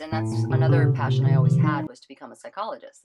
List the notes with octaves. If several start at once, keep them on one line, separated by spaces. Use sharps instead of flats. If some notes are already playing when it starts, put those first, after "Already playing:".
A2
A#2
C3
D3
A#2
C3
D#3
F3
D#4